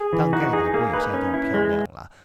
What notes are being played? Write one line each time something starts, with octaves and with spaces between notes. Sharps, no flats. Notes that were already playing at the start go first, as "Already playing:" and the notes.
Already playing: G#4
E3
D#4 F#4
D#4 G#4
A#3 G#4
D#4 B4
C#4
E4
G#3